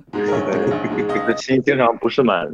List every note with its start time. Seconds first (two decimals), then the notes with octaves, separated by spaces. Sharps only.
0.13 G#2 G#3
0.28 A#4
0.32 A#1 C#5
0.52 G#2 G#3
0.71 A#1
0.90 G#2 G#3
1.09 C#2 D#5